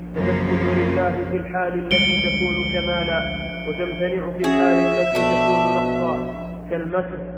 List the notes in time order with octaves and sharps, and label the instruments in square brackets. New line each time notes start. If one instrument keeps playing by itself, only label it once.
[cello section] F#2 C#3 F3 A#3 C4
[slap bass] D2 G3 G#3 [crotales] C#7 D7 G7
[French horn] C#4 [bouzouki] F#4 G#4 [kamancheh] E5
[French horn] B2 [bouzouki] A3 D4